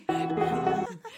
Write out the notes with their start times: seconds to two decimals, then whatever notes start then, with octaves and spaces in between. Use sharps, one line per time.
0.09 E3 F#4
0.31 E3
0.37 G#4
0.41 F#4
0.52 C3
0.67 F#4